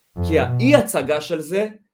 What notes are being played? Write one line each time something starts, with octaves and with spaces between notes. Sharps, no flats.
F2
B2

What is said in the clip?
כי האי הצגה של זה